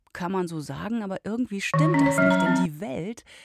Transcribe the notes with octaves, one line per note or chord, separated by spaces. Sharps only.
D#3
C#4
C#5
F#3
A#5
C4